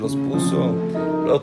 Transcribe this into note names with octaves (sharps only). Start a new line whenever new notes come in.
C#3
F3 C4
A3
D#4 A#4 D#5